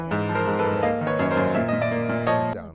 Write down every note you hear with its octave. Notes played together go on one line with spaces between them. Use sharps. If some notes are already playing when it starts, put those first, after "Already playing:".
Already playing: E3
G#2
F3
A#4 C5
G#2
A4 B4
G#2
A#3 D#5 F5
D#3
B4 C#5
F#2 C#5
A#4 C5
F#2
A#2 E5
A#2 D#5
D5 E5
A#3
A#2
F3 C#5 D#5